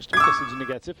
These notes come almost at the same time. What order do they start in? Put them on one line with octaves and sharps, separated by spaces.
G#6 D6 E6 C#6